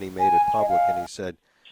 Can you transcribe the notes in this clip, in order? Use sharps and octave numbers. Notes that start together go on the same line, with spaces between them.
G#5
D#5
F5